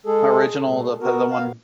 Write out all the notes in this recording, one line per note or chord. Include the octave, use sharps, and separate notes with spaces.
G#3 G#4 A4
A#2
B3 F#4 A#4
F5